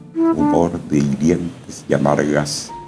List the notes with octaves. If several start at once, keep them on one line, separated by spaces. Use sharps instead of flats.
E4
D4